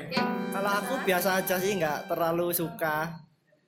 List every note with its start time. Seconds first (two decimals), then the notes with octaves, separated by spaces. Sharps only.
0.17 F#3 G3 A3 B3 G5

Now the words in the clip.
Oke. Kalau aku biasa aja sih nggak terlalu suka.